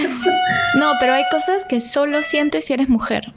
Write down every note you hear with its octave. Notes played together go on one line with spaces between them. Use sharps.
F#5
F5
F#5
E5